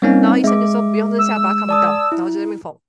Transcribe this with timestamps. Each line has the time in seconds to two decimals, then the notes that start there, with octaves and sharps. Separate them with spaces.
0.02 G3 A#3 C4 C#4 D#4
0.44 G#3 E5 D6
1.18 E6
1.69 D5 A5 D#6
2.12 E4